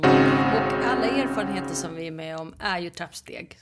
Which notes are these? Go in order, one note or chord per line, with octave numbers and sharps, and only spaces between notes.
G#1 C#3 C4 D#4 F#4